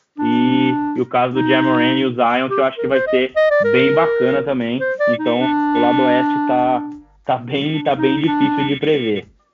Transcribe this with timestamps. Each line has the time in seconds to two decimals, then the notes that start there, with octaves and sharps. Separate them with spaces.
0.18 D4
1.34 D#4
2.50 G4
2.78 A#4
2.93 C5
3.07 D#5
3.36 D#5
3.50 D5
3.64 A#4
4.80 C5
4.99 D5
5.18 D#4
5.38 D4
7.69 D4
7.97 D#4
8.26 D4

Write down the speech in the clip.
e, e o caso do Jamoran e o Zion, que eu acho que vai ser bem bacana também. Então, o lado oeste tá, tá, bem, tá bem difícil de prever.